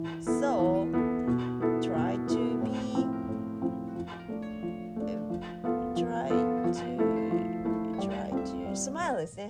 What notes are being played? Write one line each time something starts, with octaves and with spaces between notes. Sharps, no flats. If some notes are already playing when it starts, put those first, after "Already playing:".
Already playing: E3
B3 E4 A4
E3
B3 E4 A4
B2
B3 E4 A4
B2
B3 E4 A4
A2
F3 C4 E4
A2
F3 C4 E4
F3
A3 D4
F3
A3 D4
F3
B3 F4 A4
F3
B3 F4 A4
F3
A3 E4 A4
F3
A3 E4 A4
G3
C4 F4 A4
G3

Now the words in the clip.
So try to be try to try to smile ですね。